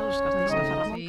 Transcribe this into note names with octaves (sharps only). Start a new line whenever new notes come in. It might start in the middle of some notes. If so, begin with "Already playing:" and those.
Already playing: C#4 C#5
C#3 A3 C4 D#4 D#5